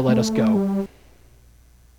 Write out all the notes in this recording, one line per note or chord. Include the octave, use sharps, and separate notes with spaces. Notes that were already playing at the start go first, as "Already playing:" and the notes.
A3
G3